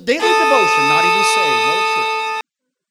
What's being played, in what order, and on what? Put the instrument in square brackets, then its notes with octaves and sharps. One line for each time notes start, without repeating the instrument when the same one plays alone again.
[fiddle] A4 D#6